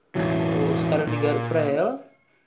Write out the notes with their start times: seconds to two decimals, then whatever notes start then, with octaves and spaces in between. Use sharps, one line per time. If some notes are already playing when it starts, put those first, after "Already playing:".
0.15 E1 A1 E3 F#3
1.07 A#2